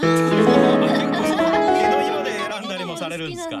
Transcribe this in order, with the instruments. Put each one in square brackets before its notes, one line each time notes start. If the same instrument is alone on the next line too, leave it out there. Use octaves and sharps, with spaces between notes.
[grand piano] E3
G#3
A3
B3
C#4
D#4
D#4
E4
G#4
F#4
G#4